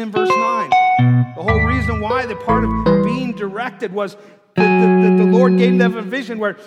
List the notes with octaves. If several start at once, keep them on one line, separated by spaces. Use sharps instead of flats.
F#4
C5
F#5
B2
D#2 G#2 D6 B6
B4
A1 E3 A3 B5 C#6
E3 G3 B4 C6
F#3 G#5